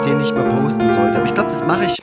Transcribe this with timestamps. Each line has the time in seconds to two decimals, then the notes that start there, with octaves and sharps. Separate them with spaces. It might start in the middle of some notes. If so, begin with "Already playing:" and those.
Already playing: D3 A3 A#4 C#5
0.10 A#4
0.36 F4
0.45 A#2 A3 G4
0.80 F4
0.89 G4
0.97 F4
1.15 D3 G3 A#3 F4
1.38 E4
1.62 F4
1.77 F4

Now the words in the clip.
den nicht mal posten sollte. Aber ich glaube, das mache ich